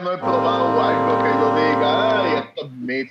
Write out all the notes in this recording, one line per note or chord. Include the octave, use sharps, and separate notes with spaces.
A2 G3 A#3 C4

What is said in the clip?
no he probado algo que yo diga, ay, esto es mit.